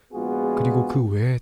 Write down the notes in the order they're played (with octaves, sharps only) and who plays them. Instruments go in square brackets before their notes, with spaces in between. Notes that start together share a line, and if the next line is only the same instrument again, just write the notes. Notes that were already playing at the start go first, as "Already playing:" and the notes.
[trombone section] A#1 G#3 B3 F4 F#4 G#4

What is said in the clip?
그리고 그 외에